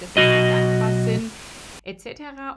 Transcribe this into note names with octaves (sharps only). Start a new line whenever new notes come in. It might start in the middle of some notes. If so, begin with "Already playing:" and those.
B1 C3 F#4 D#5